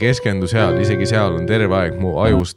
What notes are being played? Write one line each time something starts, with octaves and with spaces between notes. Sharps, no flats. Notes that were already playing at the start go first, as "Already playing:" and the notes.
B4
B2 F4 G4 C#5 G6
G1 D#2 D3 A#3 C4 E5